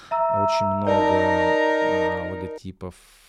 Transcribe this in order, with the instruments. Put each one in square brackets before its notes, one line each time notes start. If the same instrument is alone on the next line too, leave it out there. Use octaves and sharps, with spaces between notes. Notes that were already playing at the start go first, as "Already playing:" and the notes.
[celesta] E5 A#5 E6
[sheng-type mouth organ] D#4 A#4 A#5 [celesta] D5 A5